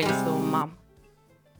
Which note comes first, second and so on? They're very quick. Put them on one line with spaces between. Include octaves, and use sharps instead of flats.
G#3 G3 C3